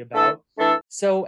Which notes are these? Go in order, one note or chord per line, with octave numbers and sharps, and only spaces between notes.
E3 A3 D4 A4
E3 A3 D4 A4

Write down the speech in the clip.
about. So,